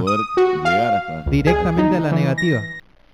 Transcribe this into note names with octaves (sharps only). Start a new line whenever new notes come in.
D#6
F#4
F5
C#2
G#4
D#4
E3
A#6